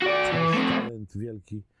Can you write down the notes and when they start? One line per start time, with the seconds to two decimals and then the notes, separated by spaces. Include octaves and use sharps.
0.02 F#4 D5
0.33 E3
0.54 A3 C4